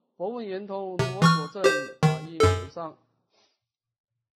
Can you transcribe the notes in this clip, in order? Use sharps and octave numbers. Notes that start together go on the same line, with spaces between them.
C3
E3 C#6 F6
G4 C5
D#3
F#2 A4